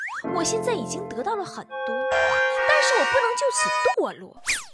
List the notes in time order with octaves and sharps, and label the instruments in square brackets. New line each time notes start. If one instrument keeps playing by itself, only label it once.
[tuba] F1 [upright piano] A3 F4 C6
[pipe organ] C5 G#5 C#6
[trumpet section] F4 A#4 G5
F#4 G4 A#4
[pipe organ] B5
[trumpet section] B3 D#5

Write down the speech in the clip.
我现在已经得到了很多，但是我不能就此堕落。